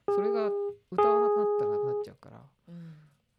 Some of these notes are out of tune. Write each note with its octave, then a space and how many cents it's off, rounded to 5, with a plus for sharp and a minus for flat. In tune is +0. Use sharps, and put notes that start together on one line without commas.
G#4 -45
G#4 -5